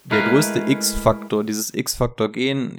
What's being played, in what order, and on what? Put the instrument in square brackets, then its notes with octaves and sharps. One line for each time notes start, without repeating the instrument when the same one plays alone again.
[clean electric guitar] G#3 A3 E4 A#4 B4 F5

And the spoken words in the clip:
der größte X-Faktor, dieses X-Faktor-Gen.